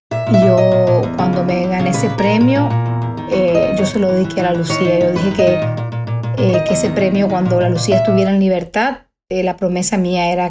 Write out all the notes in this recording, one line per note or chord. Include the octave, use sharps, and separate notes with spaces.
A#2 E5
A#2
E5
A#2
A#2 D#5
A#2
A#2
E2
C#3
E2
E2
E2
C#3
A#2 B4
A#2
A#4
A#2
A#2 A#4
A#2
A#2
E2
E2
D#3
E2 C#5
E2
D#5
D#3
F#2 C#5
F#2
E3
E3
E3
E3
D#3 C#5
D#3
D#3
F#2 B4
F#2
D#5
D#3
A#2
A#2
A#2
A#2
A#2
A#2
C#5
D#3 D#5
E2
D#3
D#3
D#3
D#3
A#2
A#2
A#2
A#2 E5
A#2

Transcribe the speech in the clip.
Y yo cuando me gané ese premio, eh, yo se lo dediqué a la Lucía. Yo dije que, eh, que ese premio, cuando la Lucía estuviera en libertad, eh, la promesa mía era